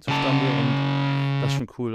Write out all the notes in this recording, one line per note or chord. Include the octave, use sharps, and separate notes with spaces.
C#3 A5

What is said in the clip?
zustande und das ist schon cool.